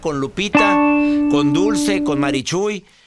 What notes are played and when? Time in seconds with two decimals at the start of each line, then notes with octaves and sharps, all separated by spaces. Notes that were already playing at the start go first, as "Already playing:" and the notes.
0.55 D4 A5 C#6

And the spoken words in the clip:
con Lupita, con Dulce, con Marichuy,